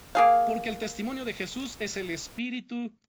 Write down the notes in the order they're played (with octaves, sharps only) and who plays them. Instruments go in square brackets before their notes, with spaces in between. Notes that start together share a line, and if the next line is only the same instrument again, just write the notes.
[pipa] A#3 G#4 F5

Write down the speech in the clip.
Porque el testimonio de Jesús es el espíritu